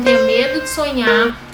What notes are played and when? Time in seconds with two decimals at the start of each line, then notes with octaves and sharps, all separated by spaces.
0.06 C5
1.07 A#4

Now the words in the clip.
tenha medo de sonhar,